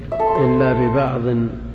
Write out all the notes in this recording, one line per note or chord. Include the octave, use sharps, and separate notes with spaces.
E5
A4
C6
C5